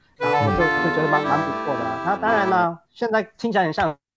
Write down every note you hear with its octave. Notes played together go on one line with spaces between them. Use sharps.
D3 B4
A4
D3 G4
F4 A4
E2
G3
A4
G2 E4 G4
A3
F2
F2
A2 E4 G4
G4